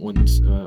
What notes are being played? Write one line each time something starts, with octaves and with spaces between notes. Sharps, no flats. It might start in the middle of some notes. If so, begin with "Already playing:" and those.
A#1